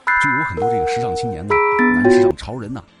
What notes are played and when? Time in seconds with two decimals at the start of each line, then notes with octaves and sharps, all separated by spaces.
0.07 B5 E6 F#6 G6 A6 C7
0.57 A#4 F#5
1.50 G#4 A#5 B5 E6 B6 D7
1.79 B3 D4 A6
2.05 F4 F#4 C#5 G5